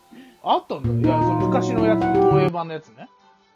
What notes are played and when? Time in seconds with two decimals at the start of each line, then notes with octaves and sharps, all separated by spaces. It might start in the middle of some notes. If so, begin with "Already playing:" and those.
0.84 A#2
1.04 D#4
1.21 F4
1.40 F#3
1.78 E4
2.01 F#5
2.15 G4
2.31 D3